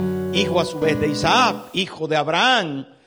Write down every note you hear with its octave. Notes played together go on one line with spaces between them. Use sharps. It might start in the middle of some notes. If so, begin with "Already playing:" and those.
Already playing: F#2 D3 F#3
B4
B2 G#3 B3 D4